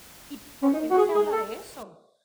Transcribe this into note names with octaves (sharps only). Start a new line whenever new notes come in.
C#4
D#4
F#4
G#4
G#4
A4